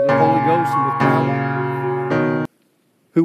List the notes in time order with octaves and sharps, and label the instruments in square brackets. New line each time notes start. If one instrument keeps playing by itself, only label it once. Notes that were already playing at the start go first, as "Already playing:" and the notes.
Already playing: [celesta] C#5
[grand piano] A#2 C#3
[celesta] G#5
G#5
C#6
[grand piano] A#2 C#3 [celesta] F#4
[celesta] F5
F#4
F#4
[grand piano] B2 D#3 [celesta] C#5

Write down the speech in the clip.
with the Holy Ghost and with power, who